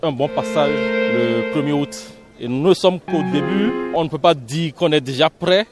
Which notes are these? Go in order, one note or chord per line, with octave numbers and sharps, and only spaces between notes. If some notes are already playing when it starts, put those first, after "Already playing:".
A3 A#4 C5
F#3 G5 G#5
C4 F4 G#4